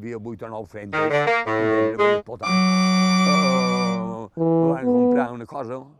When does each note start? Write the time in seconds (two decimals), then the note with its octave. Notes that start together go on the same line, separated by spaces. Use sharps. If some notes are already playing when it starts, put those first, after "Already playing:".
0.93 D#3
1.10 D3
1.27 A#3
1.46 A2
1.99 G#3
2.44 F#3 D6
4.37 E3
4.84 B3